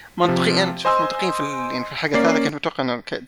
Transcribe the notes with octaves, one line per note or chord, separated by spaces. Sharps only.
C3 F3
C5 D#5 G#5 C6 E6
A#3 C#4 D5 C7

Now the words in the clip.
منطقيا شوف منطقيا في ال... يعني في الحلقة الثالثة كنت متوقع إنه